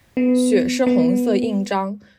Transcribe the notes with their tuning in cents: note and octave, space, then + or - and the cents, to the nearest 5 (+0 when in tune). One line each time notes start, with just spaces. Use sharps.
B3 +25
B3 +0